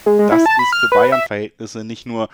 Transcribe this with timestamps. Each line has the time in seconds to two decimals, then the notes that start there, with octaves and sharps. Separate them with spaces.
0.06 G#3
0.19 G#3
0.32 E4
0.46 A5
0.59 B5
0.72 F6
0.92 B4
1.12 E5